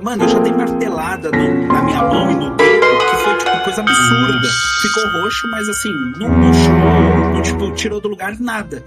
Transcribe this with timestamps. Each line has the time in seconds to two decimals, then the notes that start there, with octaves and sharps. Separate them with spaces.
0.19 F3 A3 A#3 C4 G#4
1.03 E7
1.32 B2 F3 C#4 A4 A#6 B6
1.70 D#1 C4 C#4 C6
1.98 B4 F5 D6
2.12 F3 G3 G#3 C#4 E4
2.59 A#3 F#4 A4 A#4 B5
2.82 B4 D#5 C6
3.00 F#5 D#6
3.20 F4 G#5
3.46 F#5
3.87 D#6 F6 G6 C#7 F#7 G7
6.29 E2 F#3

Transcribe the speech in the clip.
Mano, eu já dei martelada no- na minha mão e no dedo, que foi, tipo, coisa absurda. Nossa. Ficou roxo, mas assim, não luxou, não, tipo, tirou do lugar nada.